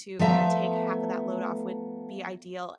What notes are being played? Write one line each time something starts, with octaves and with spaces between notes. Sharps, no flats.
F3 A3 B3 E5 A#5